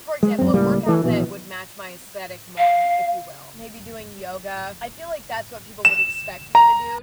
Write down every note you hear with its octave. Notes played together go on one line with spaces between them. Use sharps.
G#3
F#2 C4
C#2 A2 G3 A#3
E3 A3
A#1 B2 E3
F5
E7
A#5